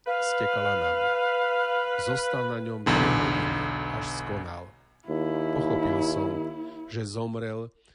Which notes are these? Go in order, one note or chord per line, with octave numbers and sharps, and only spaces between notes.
B4 F5
B1 E2 D3
D#2 E4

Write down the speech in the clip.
stekala na mňa. Zostal na ňom tri hodiny, až skonal. Pochopil som, že zomrel,